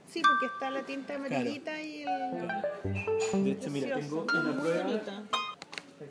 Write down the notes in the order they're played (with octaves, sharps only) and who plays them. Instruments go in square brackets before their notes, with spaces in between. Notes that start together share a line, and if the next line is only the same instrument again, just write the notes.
[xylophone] D6 G6
[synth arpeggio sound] F#5
F3
G5
D5
G2
A4
G3
[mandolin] F6
C6 D#6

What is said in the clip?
Sí, porque está la tinta amarillita y el... Claro. De hecho, mira, tengo una Muy prueba. bonita.